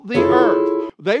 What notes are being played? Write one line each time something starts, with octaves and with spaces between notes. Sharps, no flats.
E4 F4 G#4 A4 C#5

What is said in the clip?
the earth. They